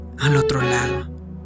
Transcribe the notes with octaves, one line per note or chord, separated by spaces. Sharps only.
A4
G#3 C#4 F#4 G#5